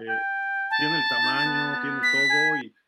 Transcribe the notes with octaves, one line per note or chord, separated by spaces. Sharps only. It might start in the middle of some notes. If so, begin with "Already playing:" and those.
G5
A5
D#4
B3
B6
G#5